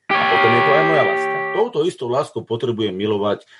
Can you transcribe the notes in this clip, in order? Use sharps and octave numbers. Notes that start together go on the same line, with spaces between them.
G4 C#5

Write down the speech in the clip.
A potom je to aj moja láska. Touto istou láskou potrebujem milovať